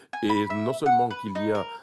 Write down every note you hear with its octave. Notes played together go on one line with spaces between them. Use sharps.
G#5
B5
E5
F#5
B4
D#4
A#4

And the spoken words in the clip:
Et non seulement qu'il y a